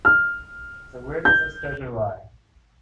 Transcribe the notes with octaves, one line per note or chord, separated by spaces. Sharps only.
F6
G6